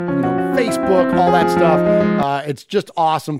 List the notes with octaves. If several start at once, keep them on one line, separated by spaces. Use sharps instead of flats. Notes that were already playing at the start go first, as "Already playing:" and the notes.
Already playing: F3
C#4
F#4
F#4
C4
E4
C4
C4
F3
G#4
F3
F3
D#4
G#3
G#3